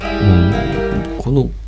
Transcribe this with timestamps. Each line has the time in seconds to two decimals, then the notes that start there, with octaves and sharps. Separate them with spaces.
0.01 G3 G#3 E4 E5
0.52 E4 A#4 F5
0.72 G4 A#4
0.91 D#3 E3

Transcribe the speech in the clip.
うん、この